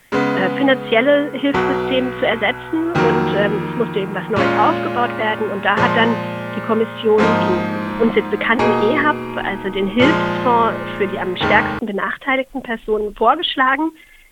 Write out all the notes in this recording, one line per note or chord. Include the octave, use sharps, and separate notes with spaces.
C#3 G#3 B3
B1 B2 F#3
F2 D#3 F#3 A#3
A#2 G#3 C#4 F4
A#2 F3 G#3
G#2 F3 A#3 D#4
B2 A#3 D#4 G#4
A#2 F3 G#3
F1 D#2 D#3 G#3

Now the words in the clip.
äh, finanzielles Hilfssystem zu ersetzen. Und ähm, es musste eben was Neues aufgebaut werden. Und da hat dann die Kommission den uns jetzt bekannten EHAB, also den Hilfsfonds für die am stärksten benachteiligten Personen, vorgeschlagen.